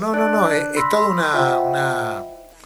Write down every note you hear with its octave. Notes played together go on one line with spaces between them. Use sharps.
D4 D5 A5 F#6 A6 D7
B5 C6 E6 A#6 B6
F4 C5 D#5 E5 F#5 G5